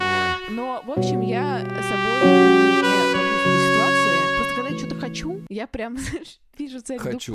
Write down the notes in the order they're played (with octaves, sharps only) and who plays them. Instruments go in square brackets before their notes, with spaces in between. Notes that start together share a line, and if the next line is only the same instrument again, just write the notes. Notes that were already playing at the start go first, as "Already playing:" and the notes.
Already playing: [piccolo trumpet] F#4
[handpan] B2 G3 B3 F#4 C#5
[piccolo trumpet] G4
[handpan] F#3 C#4 F#4 C#5
[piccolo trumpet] B4
C#5
[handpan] C#3 F#3 C#4 F#4
E3 A3 E4 B4